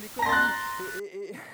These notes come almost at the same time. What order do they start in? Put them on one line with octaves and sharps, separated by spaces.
A#5 A#6 C6 A6 F#6